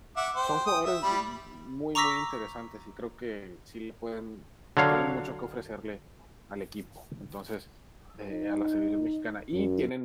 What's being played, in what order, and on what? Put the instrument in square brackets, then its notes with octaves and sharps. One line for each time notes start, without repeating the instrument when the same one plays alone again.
[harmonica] E5 F#5 D6
C5 G5
G5 D#6
E5
G3 B5
[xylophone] A#5 C#6 D6 E6 A#6 B6
[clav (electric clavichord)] D3 F#3 C#5 F5
[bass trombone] D#4
F#2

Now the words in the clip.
Son jugadores muy, muy interesantes y creo que sí le pueden, tienen mucho que ofrecerle al equipo. Entonces, eh, a la selección mexicana. Y tienen